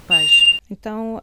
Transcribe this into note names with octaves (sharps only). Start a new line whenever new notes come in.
F7